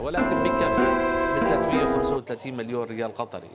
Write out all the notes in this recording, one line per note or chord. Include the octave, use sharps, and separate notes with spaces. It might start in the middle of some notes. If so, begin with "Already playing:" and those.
F#2 A2 A#3 C4 D4 E4 C5 E6
B3 F#4 G4
E3 F3 G3 A#3 G4
C#3 B3 C4 G#4 A#4 D#5